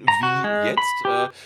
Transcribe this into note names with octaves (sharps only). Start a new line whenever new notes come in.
A#5
F#4
G#3
B5
G4